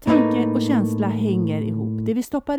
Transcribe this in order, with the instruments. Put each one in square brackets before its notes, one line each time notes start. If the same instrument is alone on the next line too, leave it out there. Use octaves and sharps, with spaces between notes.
[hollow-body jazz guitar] A2 A#3 D#4 B4